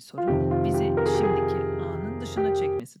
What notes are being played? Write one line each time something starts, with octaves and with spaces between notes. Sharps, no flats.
F4
F2 C3 D#3 G4
F4
G4
A#4
G#4
G4
G#4
G4